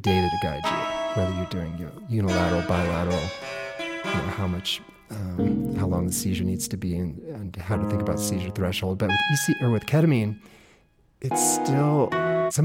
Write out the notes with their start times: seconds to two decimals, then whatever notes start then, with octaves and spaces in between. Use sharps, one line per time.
0.07 G#5
0.64 D#4 E4 C#5 E5
2.28 A#3 D#4 E4
2.71 A2 C4
3.10 C4 C#5
3.42 C3
3.79 E4
4.04 F#3 G3 E4
5.37 B1 G#2 C#3 A#3
7.71 G#2
9.09 G#5
11.31 D#3 B3 F4 F#5 G#5
12.12 E3 F#4 E5